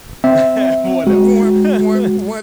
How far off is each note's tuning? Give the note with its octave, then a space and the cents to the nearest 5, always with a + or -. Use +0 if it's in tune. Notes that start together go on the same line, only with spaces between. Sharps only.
C4 -10 E5 -10
G#3 +0 F#4 +0